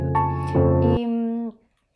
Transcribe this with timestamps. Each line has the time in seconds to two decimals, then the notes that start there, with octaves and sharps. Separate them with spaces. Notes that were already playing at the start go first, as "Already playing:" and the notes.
Already playing: F2 C#3 F3 A3 G#5
0.15 A5 C#6
0.54 F2 C#3 F3 A3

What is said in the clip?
dúvida. E hum,